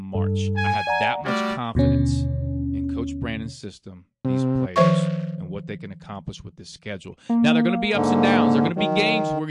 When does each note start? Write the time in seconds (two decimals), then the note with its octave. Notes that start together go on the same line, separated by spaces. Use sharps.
0.15 G2 G3 A4
0.56 G#5
0.87 D5 F#5 A#5
1.25 G3 A3 F#4 D5 F6 G#6
1.75 D#2 B2 D3 C#4
4.25 C3
4.76 D#3 F3 C5 E5 C#6
7.29 A#3
7.95 G#2 D3
8.76 D#3 F#3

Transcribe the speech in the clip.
March. I have that much confidence in Coach Brannen's system, these players, and what they can accomplish with this schedule. Now, there are going to be ups and downs. There are going to be games where